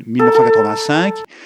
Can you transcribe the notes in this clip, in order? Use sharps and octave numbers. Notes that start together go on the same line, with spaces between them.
A4
A#4
A4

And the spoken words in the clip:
1985.